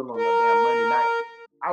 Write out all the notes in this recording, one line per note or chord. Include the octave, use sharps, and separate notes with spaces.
A#4